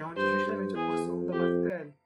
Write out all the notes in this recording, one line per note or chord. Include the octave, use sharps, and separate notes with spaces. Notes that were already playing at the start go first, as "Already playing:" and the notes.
G2 C5
G2
E2 G#4
F2
F2 G4